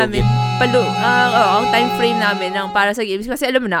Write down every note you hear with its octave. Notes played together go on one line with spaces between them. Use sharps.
B2 F#3 G3 G#4 F#5 G#5 E6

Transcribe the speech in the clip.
namin, palu, ang oh, ang time frame namin ng para sa games kasi alam mo na